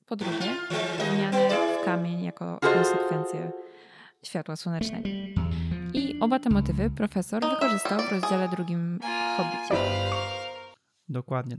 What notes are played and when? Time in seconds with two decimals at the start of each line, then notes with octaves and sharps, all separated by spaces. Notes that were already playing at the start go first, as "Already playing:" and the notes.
0.21 G#2
0.40 F4
0.70 E3 G#3
0.98 D#2 D#5
1.32 B3
1.49 E4 G#4 D5
2.62 F4 F#4 G#4 A4 C5 D#5
4.81 A3
5.05 G3
5.36 E2
5.71 F3
5.97 D4
6.51 C#2
7.42 D#4
7.61 E5
7.85 G3
7.99 D5
8.23 G#4
9.02 A#3 F4 G#5
9.71 G1 E4 G4 B4 C5 D5 F5
10.12 A#4 C#6 F7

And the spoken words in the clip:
po drugie zmianę w kamień jako konsekwencję światła słonecznego. I oba te motywy profesor wykorzystał w rozdziale drugim Hobbicie. Dokładnie,